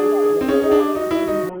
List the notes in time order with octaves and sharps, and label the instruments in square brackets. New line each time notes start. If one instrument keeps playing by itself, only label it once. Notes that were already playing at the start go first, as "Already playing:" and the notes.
Already playing: [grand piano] D4 [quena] G#4
[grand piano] C4
[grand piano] C#4 [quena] G#4
[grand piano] D#4 [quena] G#4
[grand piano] D4
[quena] G4
[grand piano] D#4 [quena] F#4
[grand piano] E4
D#4